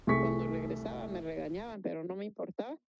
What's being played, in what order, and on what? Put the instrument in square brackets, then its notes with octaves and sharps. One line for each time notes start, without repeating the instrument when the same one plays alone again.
[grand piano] C2 A3 G#4 C#6 B6